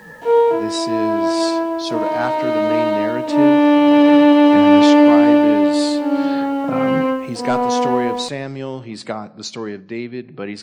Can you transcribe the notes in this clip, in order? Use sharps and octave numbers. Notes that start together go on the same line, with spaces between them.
A#4
E4
D#4
D4
C#4
C4
B3